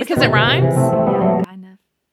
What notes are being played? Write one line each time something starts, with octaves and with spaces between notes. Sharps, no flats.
B2 D#3
C3
C3
C3
C3 E3
A3 C4
A3 C4
G3 B3
F#3 A3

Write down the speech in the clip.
because it rhymes. Yeah, kind